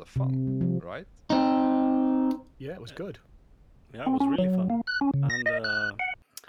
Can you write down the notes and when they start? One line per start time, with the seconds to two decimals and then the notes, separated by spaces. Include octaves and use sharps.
0.16 C3
0.47 G3
0.61 F3
1.30 C4 D#4
4.07 C4
4.20 C#4
4.38 F#3
4.70 A#3
4.87 F#6
5.01 C#4
5.14 C#3
5.30 A#6
5.46 D#5
5.64 F#6
5.99 F#5